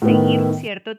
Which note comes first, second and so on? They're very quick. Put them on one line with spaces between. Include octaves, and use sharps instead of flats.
A2 B3 D#3